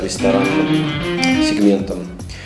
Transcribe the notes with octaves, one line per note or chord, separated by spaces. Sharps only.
B2
C3
D3
D#3
D#3
D3
F3
C4
D#4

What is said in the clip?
ресторанным сегментом